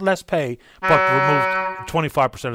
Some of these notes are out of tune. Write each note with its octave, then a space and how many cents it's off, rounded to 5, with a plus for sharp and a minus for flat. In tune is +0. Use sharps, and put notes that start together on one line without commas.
F#3 +30